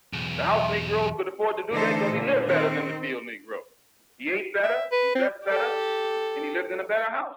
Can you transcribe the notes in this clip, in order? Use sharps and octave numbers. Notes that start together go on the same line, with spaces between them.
B1 E2
D3 E3 A3 D#4 A4 C5
A#2 D3
D#3 C4
E5
B4
C4
G4 A4